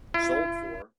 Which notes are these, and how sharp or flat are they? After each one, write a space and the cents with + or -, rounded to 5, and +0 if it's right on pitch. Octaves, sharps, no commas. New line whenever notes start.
E4 +45